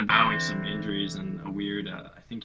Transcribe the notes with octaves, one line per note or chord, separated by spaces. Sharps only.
D3 E3 C4 E4 C6